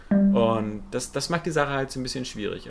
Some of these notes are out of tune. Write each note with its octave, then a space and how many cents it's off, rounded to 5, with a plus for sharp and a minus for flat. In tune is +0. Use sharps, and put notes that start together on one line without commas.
G3 +15